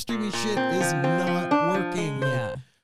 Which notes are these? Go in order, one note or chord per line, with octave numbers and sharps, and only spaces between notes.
A#2
A#2
C4
F3
C4
F3
D4
F3
G#3
C5